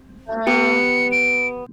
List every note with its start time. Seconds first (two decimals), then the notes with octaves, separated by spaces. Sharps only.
0.47 B3 G4 C#7
1.12 D7